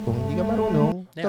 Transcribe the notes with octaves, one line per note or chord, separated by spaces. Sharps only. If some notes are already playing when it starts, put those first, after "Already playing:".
Already playing: G#3 A3
G2
G#3
G#3